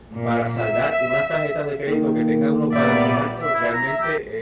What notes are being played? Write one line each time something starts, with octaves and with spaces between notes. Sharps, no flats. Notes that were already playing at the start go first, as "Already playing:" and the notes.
A#2
E5
D#3 A#3
A#2 G3 B3 D5 E5 G5
E5
E4
A#5
E5
G4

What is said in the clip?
para saldar unas tarjetas de crédito que tengan unos balances altos, realmente